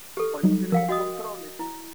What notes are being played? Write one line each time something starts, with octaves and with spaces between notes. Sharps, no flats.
G4 A4 F6
F#3 G3 D#4
F3 A#4 F5 G5
F#4 D#5 G5 D#6
E4